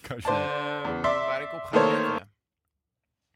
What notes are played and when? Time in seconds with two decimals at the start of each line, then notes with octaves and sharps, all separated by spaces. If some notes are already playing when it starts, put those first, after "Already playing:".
0.25 D4 C5 D5 A5
0.85 E2
1.04 D5 E5 C6
1.73 D#3 A3 A#3 A4 C5 C#5